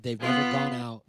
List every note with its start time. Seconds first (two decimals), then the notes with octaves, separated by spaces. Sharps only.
0.21 B3 F4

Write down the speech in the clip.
They've never gone out.